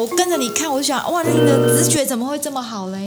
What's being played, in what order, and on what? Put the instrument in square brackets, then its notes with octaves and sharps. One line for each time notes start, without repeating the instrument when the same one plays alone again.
[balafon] F4
G#4
[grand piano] B2 A#3 D4 F4
[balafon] A#4
G#4
A#4